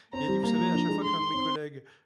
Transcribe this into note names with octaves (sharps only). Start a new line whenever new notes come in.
C4 A#5
G3
A#3 A#5
F3
D4
G#3
G#3 C6
D#3
C4